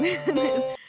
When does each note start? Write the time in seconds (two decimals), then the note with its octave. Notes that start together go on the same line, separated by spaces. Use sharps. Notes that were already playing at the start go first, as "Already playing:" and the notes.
Already playing: D3 D4
0.36 C3 C4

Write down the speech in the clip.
Niin, niin